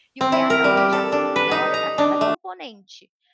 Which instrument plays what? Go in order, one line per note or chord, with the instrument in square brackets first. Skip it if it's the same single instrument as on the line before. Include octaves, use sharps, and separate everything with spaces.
[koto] C4
E4
A#4
G3
G4
A4
D4
B4
D#4
A#5
D4
A3